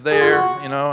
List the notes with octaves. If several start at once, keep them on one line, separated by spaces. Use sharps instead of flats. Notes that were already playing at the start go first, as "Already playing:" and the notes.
G#4
F4
F#4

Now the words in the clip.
there, you know,